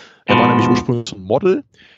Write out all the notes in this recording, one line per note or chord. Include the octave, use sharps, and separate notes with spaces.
G#2 B2 F3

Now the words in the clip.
Er war nämlich ursprünglich ein Model.